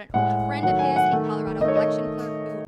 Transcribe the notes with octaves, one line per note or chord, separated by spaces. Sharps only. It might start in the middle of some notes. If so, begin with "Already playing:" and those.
A2 G#3 F#5
D#3 F#3 A3 F#5
G#5
F#5
D#3 A3
D#3 A3 C#5 D#5
D#5